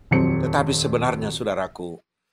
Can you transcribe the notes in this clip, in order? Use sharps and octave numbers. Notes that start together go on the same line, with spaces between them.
D#1 F2 F#3 C4 C#7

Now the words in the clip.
Tetapi sebenarnya saudaraku,